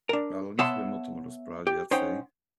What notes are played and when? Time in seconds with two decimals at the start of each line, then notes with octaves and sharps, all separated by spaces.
0.09 D4 A#4
0.59 B3 C#5 E5 F#5 A5 C6
1.67 G4
1.91 C#4 D#4 C5 C#5 F#5 G5